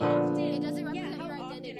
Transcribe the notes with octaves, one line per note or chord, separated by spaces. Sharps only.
A#2 D3 F3 B3